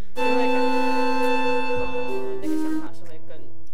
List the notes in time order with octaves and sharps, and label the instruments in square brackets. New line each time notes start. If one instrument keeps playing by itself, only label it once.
[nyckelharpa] C4 A5 [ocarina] B4
[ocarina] G4
D#4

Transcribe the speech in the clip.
就会感觉，呃，那个想法是会更